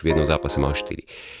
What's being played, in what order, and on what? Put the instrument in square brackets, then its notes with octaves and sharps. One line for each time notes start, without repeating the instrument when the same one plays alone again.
[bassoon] F3 [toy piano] F4 G4 D#5
[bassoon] G#2